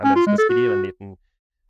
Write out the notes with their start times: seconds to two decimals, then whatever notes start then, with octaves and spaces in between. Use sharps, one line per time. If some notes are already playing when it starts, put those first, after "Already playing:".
0.04 C#4
0.15 F4
0.27 G#3
0.38 A4
0.49 F#4